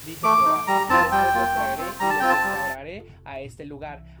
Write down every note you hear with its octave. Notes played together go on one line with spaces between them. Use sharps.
A3 D6
D#4
G3 A#5
C4 F4 A5
G3 G5
A#3 F4
A3
C4 F4
G3 A#5
A5
C4 F4 G5
A5
G3